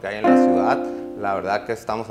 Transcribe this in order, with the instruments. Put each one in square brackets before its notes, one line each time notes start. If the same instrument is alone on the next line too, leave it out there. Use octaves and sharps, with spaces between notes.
[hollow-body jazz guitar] C4 D4 F4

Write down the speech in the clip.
que hay en la ciudad. La verdad que estamos